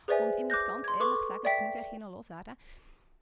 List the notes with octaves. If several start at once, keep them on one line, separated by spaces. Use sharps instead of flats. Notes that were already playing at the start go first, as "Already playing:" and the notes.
G#4 B4 C5 D5 E5 G#5
D6 F#6 G6 A#6
C6 G#6
A4 B4 C#6 D6
D5 E5 G5 B6